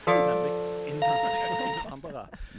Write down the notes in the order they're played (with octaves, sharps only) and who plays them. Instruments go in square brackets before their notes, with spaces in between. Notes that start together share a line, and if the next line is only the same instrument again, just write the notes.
[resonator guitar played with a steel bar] F3 D5 [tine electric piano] A4
[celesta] F5 [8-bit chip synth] A#5